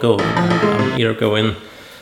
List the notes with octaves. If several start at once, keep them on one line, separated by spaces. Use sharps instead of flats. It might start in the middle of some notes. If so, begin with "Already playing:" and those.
A1
F3
A1
G#3
C3